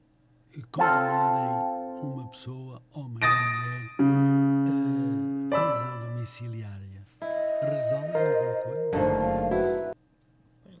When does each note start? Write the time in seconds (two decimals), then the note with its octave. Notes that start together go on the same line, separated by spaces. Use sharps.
0.78 C4 F4 A4
3.22 D#6 A6 A#6 D7
3.99 C#3
5.52 D5 B5 E6
7.22 E4 D#5
8.15 F4 A#4 C5
8.93 F#1 D3 D#3 F3 A3 F5
9.51 E4 F#4 B4